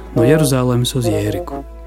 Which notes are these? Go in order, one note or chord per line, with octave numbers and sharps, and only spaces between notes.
D#3
F3
D#3
D#3
F3
C#3